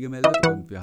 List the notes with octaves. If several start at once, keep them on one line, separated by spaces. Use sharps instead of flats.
E3 D#5
E5
E3 F#5